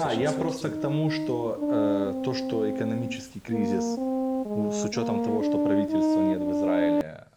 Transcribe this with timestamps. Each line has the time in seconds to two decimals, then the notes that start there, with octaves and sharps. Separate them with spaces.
0.13 C4
0.62 D#4
1.58 D4
2.05 C4
3.49 A#3
3.97 C4
4.45 G#3
4.93 A#3
5.40 D4
5.89 D#4
6.36 D4